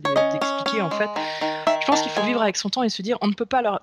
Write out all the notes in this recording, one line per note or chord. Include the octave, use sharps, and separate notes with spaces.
C#5
C#4 D#5
C#4
C#4
G#3
D#3
D#3
D#3 E5
D#3 A5
G#3 G#5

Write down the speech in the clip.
d'expliquer en fait. Je pense qu'il faut vivre avec son temps et se dire, on ne peut pas